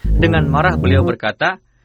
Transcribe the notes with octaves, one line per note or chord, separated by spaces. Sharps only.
G#1
G#2
D#2
D#2
D#2
F#2
F3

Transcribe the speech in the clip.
dengan marah beliau berkata,